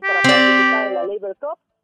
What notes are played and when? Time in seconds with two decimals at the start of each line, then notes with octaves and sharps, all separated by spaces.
0.04 G4
0.24 C4 D5